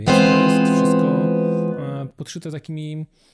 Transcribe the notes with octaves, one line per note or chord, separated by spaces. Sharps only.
E3 G#3 B3 C4 F4 C5